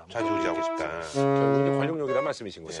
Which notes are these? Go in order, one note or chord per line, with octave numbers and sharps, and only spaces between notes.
E4
C#3
C#5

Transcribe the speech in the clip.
뭐 좌지우지하고 싶다. 결국 이제 권력욕이란 말씀이신 거죠.